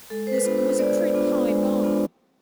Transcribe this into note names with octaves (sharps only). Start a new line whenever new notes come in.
G#3 A4
C5
B4
B3 D4 F4
C5
G#3 D5
B3 D4 F4
G#3
B3 D4 F4